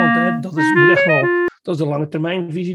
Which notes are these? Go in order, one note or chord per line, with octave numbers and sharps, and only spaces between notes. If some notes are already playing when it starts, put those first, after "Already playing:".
Already playing: A#3
D#4
F4
C#5
D#5
F4